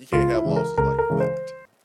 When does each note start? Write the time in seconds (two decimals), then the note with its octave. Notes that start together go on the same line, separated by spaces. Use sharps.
0.13 C#2 F4
0.34 E4
0.45 C#3 E3 G#3
0.56 A#4
0.78 C#2 A#4
0.98 A#4
1.10 C#3 E3 G#3
1.20 C5